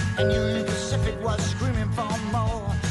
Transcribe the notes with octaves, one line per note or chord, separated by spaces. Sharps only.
G4 C5 D#5 F#6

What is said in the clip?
and Union Pacific was screaming for more.